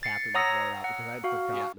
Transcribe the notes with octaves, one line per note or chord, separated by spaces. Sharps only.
A6 C7 C#7
C#5 F#5 A#5 D#6 E6 A#6
F#5
F#4 F5